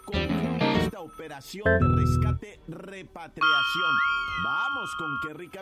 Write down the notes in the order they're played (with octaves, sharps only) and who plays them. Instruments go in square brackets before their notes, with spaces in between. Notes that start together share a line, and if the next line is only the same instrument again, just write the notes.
[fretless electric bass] D#2 [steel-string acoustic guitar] D3 C4 D5 [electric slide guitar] G3
[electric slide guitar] E2 [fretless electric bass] G#3 A3 C#4
[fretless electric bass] A#3 [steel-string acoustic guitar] C5
[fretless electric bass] C#3 G3 C#4 [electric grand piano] A#3 D#4 [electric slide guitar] D#5 A5 A#5
[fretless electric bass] A#1 F#3 A3 [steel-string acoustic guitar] E2 D3 G3 [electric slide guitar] F#4
[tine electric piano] F2 A4 C5 E5 G6 A6
G1 E2 B2 E6
[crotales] C#6 D#6 F6 G7